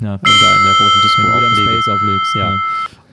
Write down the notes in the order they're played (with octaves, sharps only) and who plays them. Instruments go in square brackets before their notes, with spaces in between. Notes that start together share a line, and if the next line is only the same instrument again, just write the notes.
[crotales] E6 C7 G7